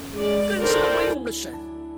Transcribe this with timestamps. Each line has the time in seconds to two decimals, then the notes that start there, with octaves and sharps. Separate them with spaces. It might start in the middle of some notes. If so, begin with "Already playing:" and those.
0.15 G#3 D5
0.60 A4 A#4 C5 D5 G5